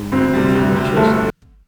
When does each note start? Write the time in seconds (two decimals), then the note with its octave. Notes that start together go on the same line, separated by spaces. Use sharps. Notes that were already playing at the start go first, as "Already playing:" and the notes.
0.12 D2 C4
0.34 C3 G3
0.55 D2
0.75 C3 G3
0.96 G1 A3